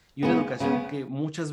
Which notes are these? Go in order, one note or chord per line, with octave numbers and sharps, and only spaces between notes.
C#3 G#3 B3
C#3 G#3 B3